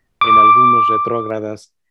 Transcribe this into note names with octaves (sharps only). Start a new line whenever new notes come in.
D6